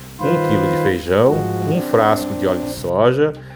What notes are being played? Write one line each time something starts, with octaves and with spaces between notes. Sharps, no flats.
D#3 F4 B4 C5
G#2 F3 G#3 F#4
C4 D4